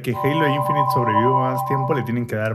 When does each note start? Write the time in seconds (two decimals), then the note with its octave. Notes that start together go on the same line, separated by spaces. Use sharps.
0.14 D5 G5 B5 C6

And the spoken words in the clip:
que Halo Infinite sobreviva más tiempo, le tienen que dar